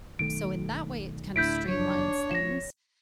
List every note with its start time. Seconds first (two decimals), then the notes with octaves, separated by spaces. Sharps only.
0.19 B1 D#3 A3 D7
1.36 D2 A2 D4 E4 G6 B6 D7
1.68 F#1 G2 F#3 D4 C#5
2.31 F3 A#6 E7